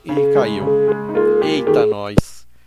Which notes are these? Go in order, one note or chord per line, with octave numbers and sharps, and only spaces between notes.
C#3
G#3
C#3
G#3
D#4
A#3 F4
A#3 G4
D#3 G4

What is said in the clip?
Ih, caiu. Eita, nós.